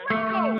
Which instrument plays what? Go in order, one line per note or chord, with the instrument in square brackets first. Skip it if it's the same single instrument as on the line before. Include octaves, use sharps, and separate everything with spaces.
[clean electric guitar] A3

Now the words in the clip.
Let go.